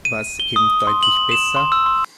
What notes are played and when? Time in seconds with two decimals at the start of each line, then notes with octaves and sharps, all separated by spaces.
0.05 D#7
0.40 G7
0.56 D#6
0.87 C6
1.03 F#7
1.31 E7
1.56 C6
1.72 E6
1.86 C6